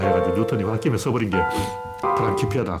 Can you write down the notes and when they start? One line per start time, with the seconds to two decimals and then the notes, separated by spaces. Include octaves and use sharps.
0.02 A4 A#4 C5 D5 F5 C#6
1.33 B4 F#5 A5 F6
2.03 G4 F5 B5 C6 D6 D#6